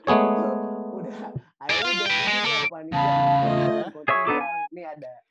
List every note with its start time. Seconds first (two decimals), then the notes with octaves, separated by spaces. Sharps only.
0.07 G#3 A3 B3 G#4 C#5
1.70 G#4 D5
1.82 F4 F5
2.06 B4 G5
2.27 G#3
2.45 A4 D5
2.92 E2 C#3 F5 A5 B5
3.43 A3 F4 D#5
4.08 G#4 C#5 E5 C#6
4.27 B3 D4 D#4 A4 D6
4.40 G#5